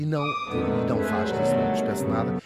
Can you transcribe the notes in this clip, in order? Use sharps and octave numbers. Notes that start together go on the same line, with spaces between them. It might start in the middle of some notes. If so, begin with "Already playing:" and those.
D6 D#6
F2 G#2 D3 D#3 A3 B3
A3 G#4 B4 C5
B2 D3 D#3 F#3 G3 A3
F#2 C#3 A3 B3